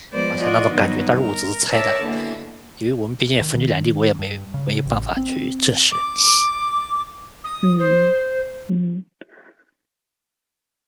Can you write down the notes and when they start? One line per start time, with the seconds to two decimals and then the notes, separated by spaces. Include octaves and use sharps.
0.12 F3 G#3 B3 C5 D5
0.41 F4 F#4 D5 D#5
0.73 G2 B2 D#3 F#3 D#4
1.17 A#4
1.70 A#4 C#5 D5 E5 A5
2.04 B2 D3 E3 A#3
3.41 D#3
4.19 G2
4.54 C#3
4.86 A1
5.17 C4
5.91 D6
7.44 D#6
7.79 C5